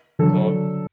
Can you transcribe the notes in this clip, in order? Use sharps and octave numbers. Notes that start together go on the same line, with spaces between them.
D3 F#3 A4